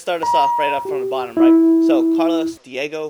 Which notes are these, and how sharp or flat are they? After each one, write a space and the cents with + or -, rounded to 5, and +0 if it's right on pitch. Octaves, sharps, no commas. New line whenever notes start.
A#5 +35
G4 -20
E4 -10